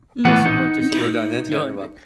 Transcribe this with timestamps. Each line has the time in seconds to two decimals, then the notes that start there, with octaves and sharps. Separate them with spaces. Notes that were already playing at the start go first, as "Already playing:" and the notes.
0.25 A2 E3 B3 F#5
0.46 D#4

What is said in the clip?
的时候，就是有两年前是吧？